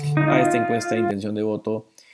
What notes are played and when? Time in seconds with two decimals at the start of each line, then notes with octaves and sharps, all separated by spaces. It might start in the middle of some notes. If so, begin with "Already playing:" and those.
Already playing: D3
0.17 D#4
0.28 F4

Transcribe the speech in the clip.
a esta encuesta de intención de voto,